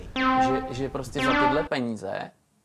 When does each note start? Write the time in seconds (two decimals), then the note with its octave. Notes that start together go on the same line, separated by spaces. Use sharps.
0.16 C4
1.19 C4
1.30 D4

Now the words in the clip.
že, že prostě za tyhle peníze